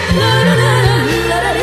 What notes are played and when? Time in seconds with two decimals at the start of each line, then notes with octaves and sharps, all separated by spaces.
0.07 F3
0.19 A2
0.31 B2
0.43 F3
0.55 B2